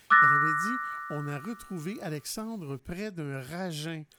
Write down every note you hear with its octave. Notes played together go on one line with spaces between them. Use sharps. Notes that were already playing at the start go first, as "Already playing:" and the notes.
D6 E6 F#6 A6 A#6